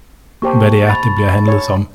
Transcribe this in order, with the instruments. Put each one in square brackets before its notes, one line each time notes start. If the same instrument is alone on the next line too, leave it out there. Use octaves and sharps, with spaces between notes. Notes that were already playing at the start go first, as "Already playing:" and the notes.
[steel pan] A#3 G4 C5 [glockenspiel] A5 C#6
[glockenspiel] B5 A6
[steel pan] C#5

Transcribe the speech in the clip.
hvad det er, det bliver handlet som.